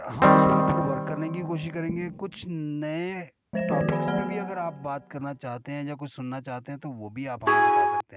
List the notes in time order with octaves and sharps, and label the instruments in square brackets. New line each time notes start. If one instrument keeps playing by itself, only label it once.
[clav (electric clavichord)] D#3 G3 C4
[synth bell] F3 G#3 C5 A#6 E7
D#3 B3 F#4 G4 D5 G#6
G#4 D5 G#5 B5
F#3 D5 F#5 F6 G#6 G7
[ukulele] E4 F#4 G#4 [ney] G#5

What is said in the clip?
हम उस पर ऊपर वर्क करने की कोशिश करेंगे। कुछ नए टॉपिक्स पे भी अगर आप बात करना चाहते हैं या कुछ सुनना चाहते हैं तो वो भी आप हमें बता सकते